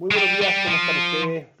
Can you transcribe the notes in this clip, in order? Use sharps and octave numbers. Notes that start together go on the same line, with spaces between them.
G#3
G3
G3
F3